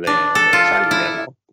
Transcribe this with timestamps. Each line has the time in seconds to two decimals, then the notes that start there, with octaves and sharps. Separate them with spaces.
0.07 D4
0.35 A4
0.53 F4
0.91 E4